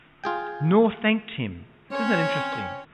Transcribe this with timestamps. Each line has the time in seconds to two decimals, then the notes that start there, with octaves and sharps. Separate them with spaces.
0.24 F4 G#4 G5
1.91 C4 C#4 C#5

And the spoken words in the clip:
nor thanked him. Isn't that interesting?